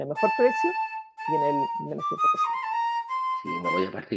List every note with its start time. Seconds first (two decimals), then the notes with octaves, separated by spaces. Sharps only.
0.16 A5
1.18 A5
1.25 A#5
1.99 D6
2.17 D#6
2.36 D#6
2.44 A#5
2.54 C6
2.63 A5
2.73 A#5
3.09 C6
3.46 C6
3.64 C6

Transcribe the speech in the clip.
el mejor precio y en el menos tiempo posible. Sí, no voy aparte